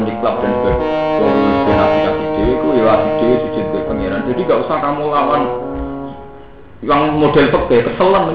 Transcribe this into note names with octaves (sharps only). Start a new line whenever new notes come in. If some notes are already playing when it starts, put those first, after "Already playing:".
Already playing: A#2
B2
D#3
C#3
D#3
D#3
D#3
D#3
C#3
B2
B2
C#3